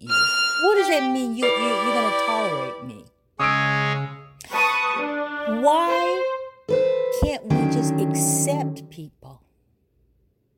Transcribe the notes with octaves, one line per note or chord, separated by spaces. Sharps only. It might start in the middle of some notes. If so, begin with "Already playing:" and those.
F6
G4
E4 G4 B4 D5
C#3 G#3 C#5 D#6 E6 D7
B4 A5 C#6 D#6
D4
C5
A4 B4 C5
D3 D#3 F#3 C#4 G5